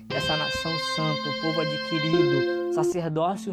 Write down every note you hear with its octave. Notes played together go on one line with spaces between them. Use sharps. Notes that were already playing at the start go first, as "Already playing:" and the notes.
C5
F4